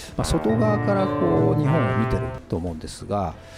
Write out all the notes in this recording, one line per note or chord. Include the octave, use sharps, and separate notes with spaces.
D#2
G2 A#2 D3 A#6
F#4 C5 C#5
C#2 A#2
C3